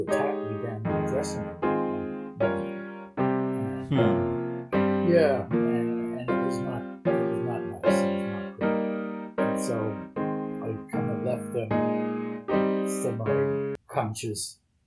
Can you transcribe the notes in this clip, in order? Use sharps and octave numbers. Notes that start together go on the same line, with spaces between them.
G#3 D#4 G4 C#5
F2 D#3 G#3
D#3 G#3 C4 F4 G#4
G3 C#4 F4 A#4 C#5
C3 G3 C4 G4
C3 F3 A#3 C#4 F4
G2 G3 C4 G4
A#2 F3 A#3
G3 C4 F4
F3 A#3 C#4 G4
G3 C#4 F4 C5
G3 A#3 D#4 A#4
G3 C4 D#4 A#4 C#5
D#3 G#3 C4
G#2 D#3 A#3
A#2 G#3 D#4 G#4
G3 C4 D#4 G4
C#3 G#3 C#4